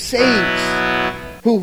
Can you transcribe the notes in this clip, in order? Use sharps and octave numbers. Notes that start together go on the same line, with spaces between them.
B2 F#3 B3 E4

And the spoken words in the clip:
saves, who,